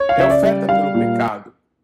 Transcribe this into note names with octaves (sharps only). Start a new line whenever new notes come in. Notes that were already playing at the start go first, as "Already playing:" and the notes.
Already playing: C#5
F5
C#3 E5
D5
G3
G3 F5
A#2